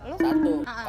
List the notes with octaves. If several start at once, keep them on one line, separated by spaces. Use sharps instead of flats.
E4
D#4
D4